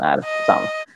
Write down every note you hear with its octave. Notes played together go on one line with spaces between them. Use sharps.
D#5